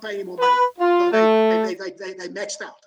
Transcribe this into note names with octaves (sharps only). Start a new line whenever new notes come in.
B4
F4
A3